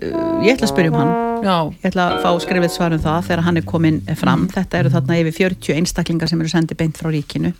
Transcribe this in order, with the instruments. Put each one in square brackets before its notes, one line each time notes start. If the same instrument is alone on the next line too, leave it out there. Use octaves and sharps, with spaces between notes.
[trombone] E4
C#3
A#3
[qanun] F#3 D4 D#4 [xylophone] A#4 E6 F6
[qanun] F#3 C5
[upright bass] E2 G2
C3
E4
A1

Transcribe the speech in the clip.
ég ætla að spyrja um hann. Já. ég ætla að fá skrifið svarum það þegar hann er komin fram, mm. þetta eru þarna yfir 40 einstaklingar sem eru sendið beint frá ríkinu.